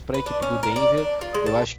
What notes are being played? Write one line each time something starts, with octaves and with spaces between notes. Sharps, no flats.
B4
D4
C#4
A#4
D5
D4
F4
G#3
A5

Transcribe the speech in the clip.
para a equipe do Denver. Eu acho